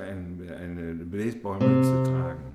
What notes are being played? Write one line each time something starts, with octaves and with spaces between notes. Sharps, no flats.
C3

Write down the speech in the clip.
ein, eine Baseballmütze tragen.